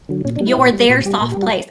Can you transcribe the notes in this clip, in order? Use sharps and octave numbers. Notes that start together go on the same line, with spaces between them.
D3 F#3
A#2 C#4
D4
G3
E4
A#2
G3
A#2 F#4
G3 G4
A#2 A#4
G4
G3
F#4